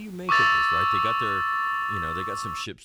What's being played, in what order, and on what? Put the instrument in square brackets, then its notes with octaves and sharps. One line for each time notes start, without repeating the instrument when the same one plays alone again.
[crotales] C#6 D6 E6 A6 F7